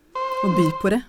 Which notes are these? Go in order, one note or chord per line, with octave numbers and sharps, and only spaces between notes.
C5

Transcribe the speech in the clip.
Å by på det.